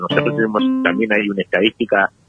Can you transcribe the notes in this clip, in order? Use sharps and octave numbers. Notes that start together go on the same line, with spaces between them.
B1 D3 D5
C4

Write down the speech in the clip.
Nosotros tenemos también hay una estadística